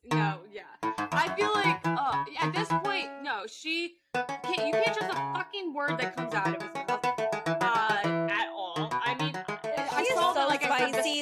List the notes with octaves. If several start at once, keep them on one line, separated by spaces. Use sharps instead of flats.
D#3
A2
G#2
E2
F#2
G#2
G#2
E3
F#3
E3
C#3
D#3
E3
E3
C#4
B3
C#4
B3
A3
A3
G#3
F#3
B2
C#3
E3
F#3
E3
D#3
E3
G#3
C#4
B3
B3
A3
G#3
E3
F#3
G#3
G#3
E3
D#3
B2
C#3
D#3
F#3
G#3
A3
C#4
B3
A3
B3
C#4
B3
B3
A3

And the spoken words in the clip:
No, yeah. I feel like uh at this point, no, she can't you can't trust a fucking word that comes out of his mouth uh at all. I mean I, I She is saw so that like I said spicy.